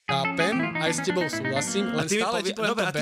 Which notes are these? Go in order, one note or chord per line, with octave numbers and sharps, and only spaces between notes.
F3 G#4
C#4 A4
A3 G#4
G4
E3 E4
F4
E3 D#4
B3 D4
C#4
B3
D4
B3 D#4
A2 E4
D#4
B3
D4
F#3 A#3
C4